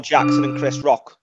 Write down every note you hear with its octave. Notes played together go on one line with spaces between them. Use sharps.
C3 D4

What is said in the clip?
Jackson and Chris Rock.